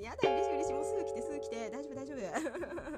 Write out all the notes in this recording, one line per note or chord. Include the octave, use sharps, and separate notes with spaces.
G4 A4 C#5 F5 G#5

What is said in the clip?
やだ、嬉しい嬉しい。もうすぐ来て、すぐ来て。大丈夫、大丈夫。